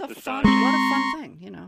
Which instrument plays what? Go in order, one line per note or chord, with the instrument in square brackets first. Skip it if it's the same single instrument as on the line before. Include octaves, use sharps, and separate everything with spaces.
[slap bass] G#3 C4 [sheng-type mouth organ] A#5 C6 C#6